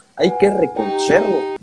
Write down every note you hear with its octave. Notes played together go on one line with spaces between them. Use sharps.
B4 F#5 G#5
D#4 G4 G5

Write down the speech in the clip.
Hay que reconocerlo,